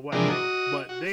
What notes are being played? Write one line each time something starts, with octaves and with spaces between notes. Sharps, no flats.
C3 E3 F3 G#3 D4 A#4
F#4 D#5
F#4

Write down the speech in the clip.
way. But they